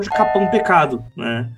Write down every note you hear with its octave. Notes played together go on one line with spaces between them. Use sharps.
D#5 E5 F#5 A5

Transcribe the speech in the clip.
de Capão Pecado, né?